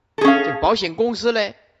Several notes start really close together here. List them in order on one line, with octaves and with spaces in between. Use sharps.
A4 G#4 C#4 F5